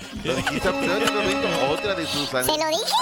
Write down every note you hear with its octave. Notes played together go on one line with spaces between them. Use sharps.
C#4 D#5 E6